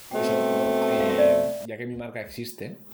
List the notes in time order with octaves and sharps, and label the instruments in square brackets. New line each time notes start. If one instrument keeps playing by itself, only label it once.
[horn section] B2 A3 C4 [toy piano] G5
[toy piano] A5
G5
F5
E5
D5